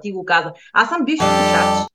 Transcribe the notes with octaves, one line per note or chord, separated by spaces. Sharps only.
F2 G3 D4 G4 A4